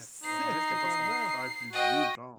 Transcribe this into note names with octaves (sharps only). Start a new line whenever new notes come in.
D#4 C7
F#4 D#5 G5